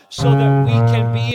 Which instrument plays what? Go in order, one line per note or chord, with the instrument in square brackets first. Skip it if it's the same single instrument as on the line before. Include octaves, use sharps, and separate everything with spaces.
[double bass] C#3
A#2